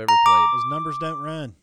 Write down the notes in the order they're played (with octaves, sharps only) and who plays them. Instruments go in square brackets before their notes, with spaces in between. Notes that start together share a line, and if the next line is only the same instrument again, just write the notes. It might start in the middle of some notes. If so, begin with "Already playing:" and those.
[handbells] A#5
D6